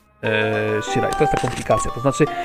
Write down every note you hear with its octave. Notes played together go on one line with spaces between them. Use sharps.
A#4
F5
D5
B4
G4
G5
C#6
D5
F4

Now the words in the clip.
Yy, to jest ta komplikacja. To znaczy,